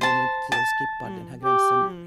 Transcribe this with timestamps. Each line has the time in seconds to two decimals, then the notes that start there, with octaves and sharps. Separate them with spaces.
0.01 C5 A5
0.52 A5
1.42 G4